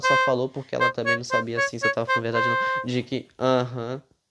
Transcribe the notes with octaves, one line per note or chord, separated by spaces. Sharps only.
C5
C5
C#5
C5
C#5
C#5
C5
C5